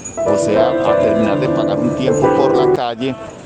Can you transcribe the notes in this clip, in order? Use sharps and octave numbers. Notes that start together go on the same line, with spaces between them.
E5
E2 B4 D5
E2
E2 C5 E5
E2
E2 B4 D5
E2
E2
D3
E2
D3
D3
D3
D3 A4 C5
E2 G4 B4
E2
D3 F#4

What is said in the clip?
o sea, a terminar de pagar un tiempo por la calle